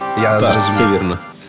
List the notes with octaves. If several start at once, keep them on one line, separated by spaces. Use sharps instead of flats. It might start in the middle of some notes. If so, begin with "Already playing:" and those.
Already playing: G3 C4 G4
F5
G3 A#3 D4 G4 G5
F5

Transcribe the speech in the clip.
я так, зрозумів. Все вірно.